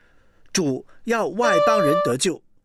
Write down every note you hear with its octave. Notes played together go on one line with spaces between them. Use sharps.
D5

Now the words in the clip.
主要外邦人得救，